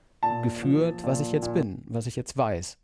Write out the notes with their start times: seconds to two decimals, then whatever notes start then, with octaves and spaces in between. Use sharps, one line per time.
0.23 A#2 A5
0.63 F3
1.04 A#2
1.42 A#2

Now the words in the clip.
geführt, was ich jetzt bin, was ich jetzt weiß.